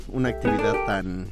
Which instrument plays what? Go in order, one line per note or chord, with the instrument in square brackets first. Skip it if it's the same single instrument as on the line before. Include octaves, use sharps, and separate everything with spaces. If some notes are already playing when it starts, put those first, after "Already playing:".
[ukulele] G4 A4 E5
[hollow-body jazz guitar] B3 G#4
[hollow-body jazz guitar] D4 [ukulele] A4 A#4
[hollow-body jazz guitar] G4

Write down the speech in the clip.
una actividad tan,